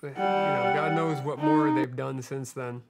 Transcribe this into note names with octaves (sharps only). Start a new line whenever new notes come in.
G3 F#5
D#4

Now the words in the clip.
You know, God knows what more they've done since then.